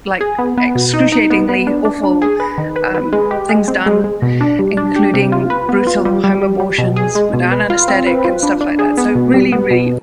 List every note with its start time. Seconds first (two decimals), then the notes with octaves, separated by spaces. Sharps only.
0.21 G#4
0.38 B3
0.57 B3
0.75 B2
0.94 D#4
1.12 D#4
1.30 B3
1.49 B3
1.67 D4
1.85 D4
2.03 D4
2.22 G#4
2.40 B4
2.58 D#3
2.76 B4
2.95 B4
3.13 G#3
3.31 G4
3.49 G#3
3.68 C4
3.86 G#3
4.04 G#3
4.22 B2
4.41 D4
4.59 G3
4.77 D4
4.96 G4
5.14 C3
5.32 F4
5.50 B4
5.69 B3
5.87 F4
6.05 G3
6.24 G3
6.42 G4
6.60 G3
6.78 B2
6.96 G#4
7.15 G#3
7.33 B2
7.52 B4
7.70 F4
7.88 C4
8.07 B4
8.25 F4
8.43 D4
8.61 D4
8.79 G#4
8.97 B3
9.15 B2
9.34 G3
9.52 B3
9.71 B2